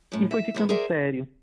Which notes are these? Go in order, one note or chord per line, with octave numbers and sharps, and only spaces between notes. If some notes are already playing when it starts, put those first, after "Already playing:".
F#2 A2
E5
D#2 A2 B3
G#4 A#4 C5 D5 E5 F#5